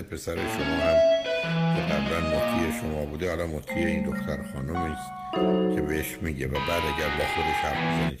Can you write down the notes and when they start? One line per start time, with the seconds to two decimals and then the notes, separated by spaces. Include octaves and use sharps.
0.37 A2
0.59 C#4
0.79 E5
1.26 B4
1.43 E3
1.75 F3
1.87 G#3
2.06 D#5
2.33 A#2
3.68 G3 A3 C5
4.12 C#3 A#6
4.75 F#5 C#6
5.33 F#3 D#4 E4 A4 C5
6.56 G#4 B5
6.99 F#4 G#4
7.21 G4 G#4
7.75 E2 E3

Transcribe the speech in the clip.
پسر شما هم که قبلا مطیع شما بوده حالا مطیع این دختر خانمی است که بهش میگه. و بعد اگر با خودش حرف می‌زنید